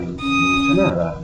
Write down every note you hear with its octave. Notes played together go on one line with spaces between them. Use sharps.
C#4 D#6